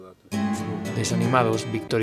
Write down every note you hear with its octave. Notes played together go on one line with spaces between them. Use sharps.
G#3 A3 C4 E4 G#4
A2 D3 F3
A#2 D3 G3 B3 B4 E5
F3 E4 C5
C3 F3 G3 G5 G#5
D#4 E4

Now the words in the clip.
datos. No quiero quitar. Desanimados, Víctor